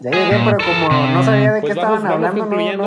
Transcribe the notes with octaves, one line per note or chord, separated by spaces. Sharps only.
G#4 D#5
A#2
A4 A#4
C3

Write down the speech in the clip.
Ya llegué, pero como no sabía de Pues qué vamos- estaban vamos hablando, no, concluyendo